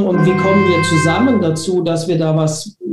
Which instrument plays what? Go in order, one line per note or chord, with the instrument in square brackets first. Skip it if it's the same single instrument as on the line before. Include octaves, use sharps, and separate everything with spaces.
[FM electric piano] G2 E3 F#4 [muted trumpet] C5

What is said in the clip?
Und wie kommen wir zusammen dazu, dass wir da was